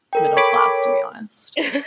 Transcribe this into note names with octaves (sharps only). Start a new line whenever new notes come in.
A4 A#4 G5
C#5 B5 D6